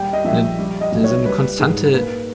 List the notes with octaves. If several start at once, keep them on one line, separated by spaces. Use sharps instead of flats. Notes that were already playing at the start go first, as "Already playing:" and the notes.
Already playing: D#2 G3 G5
D#5
A#1 E5
G3
D#5
B1
C#5
G3 B4
G#2 G#4
A#3 B4